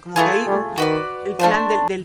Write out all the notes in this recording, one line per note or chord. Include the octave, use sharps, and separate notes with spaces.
E3 A3 C4 F4 G#4
G3
D#3 F#4 B4 D5
F3 A3 D4 G4 C5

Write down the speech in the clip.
como que ahí el plan del, del